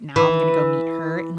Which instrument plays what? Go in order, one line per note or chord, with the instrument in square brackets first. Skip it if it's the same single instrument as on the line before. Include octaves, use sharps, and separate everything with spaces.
[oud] E3